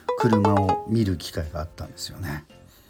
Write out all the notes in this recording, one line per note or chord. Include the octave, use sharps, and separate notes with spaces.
B4
A4
B4
A4
G#4
G#4